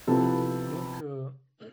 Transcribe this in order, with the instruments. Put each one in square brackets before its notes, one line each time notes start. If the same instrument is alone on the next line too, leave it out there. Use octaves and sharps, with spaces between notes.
[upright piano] C3 F3 B3 E4 A4